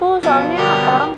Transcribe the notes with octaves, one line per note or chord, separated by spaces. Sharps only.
B2 F3 F#3
D3 G3 B3 G4 A#4